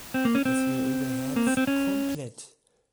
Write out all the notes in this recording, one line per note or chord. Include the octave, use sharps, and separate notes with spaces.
C4
A#3
C#4
C4
A#3
C4
C4
C#4